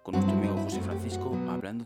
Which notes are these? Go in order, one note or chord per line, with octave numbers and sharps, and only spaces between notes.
G2 F#3 C4 F#4
E4
D#4
E4
F#2 F#3 A3 C4 F#4
G4
F#4
B2 F#3 B3